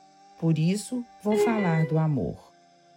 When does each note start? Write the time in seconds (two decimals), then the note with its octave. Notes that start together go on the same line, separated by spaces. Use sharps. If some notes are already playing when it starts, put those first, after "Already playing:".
1.32 G#4
1.41 F4
1.49 G4
1.58 B4